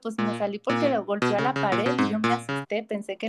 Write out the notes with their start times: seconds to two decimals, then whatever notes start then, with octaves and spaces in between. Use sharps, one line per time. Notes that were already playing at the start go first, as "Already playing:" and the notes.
0.18 A#2
0.70 A#2
1.22 B2
1.38 C#3
1.56 C#3
1.72 A#2
1.86 B2
1.98 G#2
2.24 A#2
2.49 C#3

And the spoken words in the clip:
Pues me salí porque le golpeó a la pared y yo me asusté, pensé que